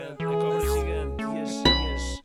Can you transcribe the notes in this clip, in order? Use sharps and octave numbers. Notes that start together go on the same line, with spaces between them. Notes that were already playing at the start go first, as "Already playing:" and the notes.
E3 G#4
C#2
A3 C#4
B1 B5